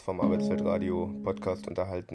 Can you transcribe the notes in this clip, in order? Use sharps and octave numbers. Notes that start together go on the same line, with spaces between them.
G#3 C#4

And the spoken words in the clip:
vom Arbeitsweltradio Podcast unterhalten